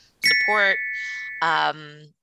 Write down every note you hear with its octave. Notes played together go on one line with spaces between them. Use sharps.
A6 B6 C#7